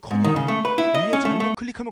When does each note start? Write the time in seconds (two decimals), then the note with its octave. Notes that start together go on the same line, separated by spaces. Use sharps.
0.11 G#2
0.24 D#3
0.36 C#3
0.48 A3
0.65 B4
0.78 E4
0.94 D#5
1.13 C#4
1.25 A3
1.40 A3